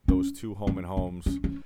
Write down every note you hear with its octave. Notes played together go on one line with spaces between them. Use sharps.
C#4
C#4
C#4
C#4
C#4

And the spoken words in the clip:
those two home and homes